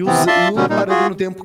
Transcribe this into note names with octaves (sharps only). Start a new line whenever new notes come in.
C3 E3 B3 C4
F4 D5 E5 A5 C6
B2 D3 G3 C#4
A#2 G3 D#4
F4 F#4 G#4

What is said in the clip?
os, e o parando no tempo,